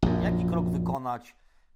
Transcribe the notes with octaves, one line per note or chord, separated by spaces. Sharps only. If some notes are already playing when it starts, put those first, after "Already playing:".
A#1 F#2